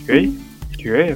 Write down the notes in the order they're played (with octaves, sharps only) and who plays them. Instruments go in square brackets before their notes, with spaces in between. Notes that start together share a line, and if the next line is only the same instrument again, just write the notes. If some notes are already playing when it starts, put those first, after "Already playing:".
[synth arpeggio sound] C#4